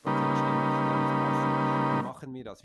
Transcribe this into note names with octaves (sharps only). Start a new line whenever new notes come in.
C#3 G3 A#3 D#4 B4